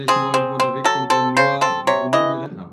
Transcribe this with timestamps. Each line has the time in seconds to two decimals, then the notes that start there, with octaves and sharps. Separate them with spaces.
0.08 C4 G#4
0.34 C4
0.60 C4
0.84 F#3 A4
1.10 C4 A4
1.37 C#3 C5
1.61 C4 A4
1.87 C3 C#5
2.13 E3 D#5